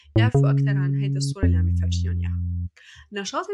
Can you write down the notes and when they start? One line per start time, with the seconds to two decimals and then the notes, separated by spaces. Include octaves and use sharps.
0.16 A2
0.35 C#3
1.43 F2